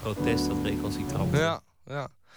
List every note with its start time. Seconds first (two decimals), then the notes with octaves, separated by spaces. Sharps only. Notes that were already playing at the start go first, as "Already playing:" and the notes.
0.16 D2 D3 F#3 B3 D4
1.07 F1 F2 C#3